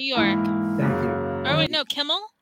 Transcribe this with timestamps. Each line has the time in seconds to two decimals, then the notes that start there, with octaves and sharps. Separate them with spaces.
0.15 G#2 E3 A#3 E4 A#4
0.82 F#2 C#3 F#3 A#3
1.49 D#3 F#3 C#4